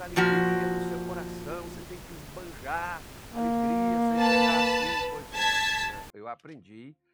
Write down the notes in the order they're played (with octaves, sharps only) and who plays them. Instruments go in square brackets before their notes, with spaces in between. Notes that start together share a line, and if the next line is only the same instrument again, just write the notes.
[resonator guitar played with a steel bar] A#2 F3 F#4
[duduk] A#3
[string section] B4 A5 B5
A5 G#6 B6